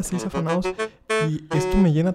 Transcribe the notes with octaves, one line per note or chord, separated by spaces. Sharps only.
B2
A2
C#3
E3
F#3
A3
A3
E3
F#3